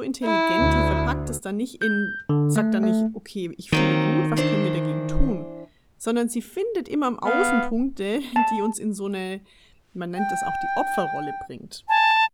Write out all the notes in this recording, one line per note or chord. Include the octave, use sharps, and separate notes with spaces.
E4
D2
G6
D3
A3
A3
D#3 F#3 A#3 C4
E3 D4 C5
B3 F5
A5
G5
G#5 A5